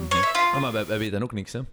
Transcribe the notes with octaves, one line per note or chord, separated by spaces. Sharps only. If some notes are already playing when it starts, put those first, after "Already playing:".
C#5
E5
F4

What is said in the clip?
Mhm. ah, maar wij, wij weten ook niks, hè.